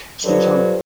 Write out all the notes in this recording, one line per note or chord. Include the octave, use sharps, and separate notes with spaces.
G2 D3 F3 F#3